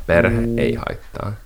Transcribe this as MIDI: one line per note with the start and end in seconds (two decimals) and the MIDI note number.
0.13 0.74 46